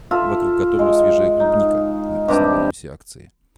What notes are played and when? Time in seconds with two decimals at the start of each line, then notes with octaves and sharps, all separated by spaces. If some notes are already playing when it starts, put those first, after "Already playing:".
0.11 F4 A4 E5
0.79 G#3
1.40 D#4
2.28 G2 C3 D4 D6